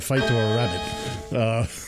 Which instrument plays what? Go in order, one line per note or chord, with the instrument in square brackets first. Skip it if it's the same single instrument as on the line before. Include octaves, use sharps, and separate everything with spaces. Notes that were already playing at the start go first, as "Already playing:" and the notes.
[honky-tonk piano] A3 G6 [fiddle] D#5 G#5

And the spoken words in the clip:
fight to a rabbit. Uh,